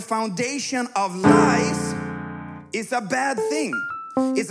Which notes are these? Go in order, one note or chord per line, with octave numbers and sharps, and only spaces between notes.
F2 D3 G#3
A4
F6
E6
C4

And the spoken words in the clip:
foundation of lies is a bad thing. It's